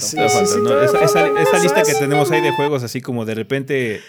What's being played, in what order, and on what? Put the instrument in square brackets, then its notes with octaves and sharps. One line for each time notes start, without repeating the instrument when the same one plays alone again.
[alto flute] G#4 [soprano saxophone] F#5
[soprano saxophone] G5
G5
G#5
A5
G#5
[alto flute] A4 [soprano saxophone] A5
[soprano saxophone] G5
[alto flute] G#4
[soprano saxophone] F#5
[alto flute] F4
[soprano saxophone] A5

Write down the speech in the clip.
sí. Todavía falta, ¿no? todavía esa, esa- faltan esa lista que tenemos ahí de juegos, así como de repente